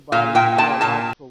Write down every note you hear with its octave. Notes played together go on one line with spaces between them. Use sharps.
A#2 F5
A#2 G5
A#2 A5
A#2 A5